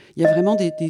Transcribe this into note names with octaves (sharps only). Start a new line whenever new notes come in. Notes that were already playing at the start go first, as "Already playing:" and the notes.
D#5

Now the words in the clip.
il y a vraiment des,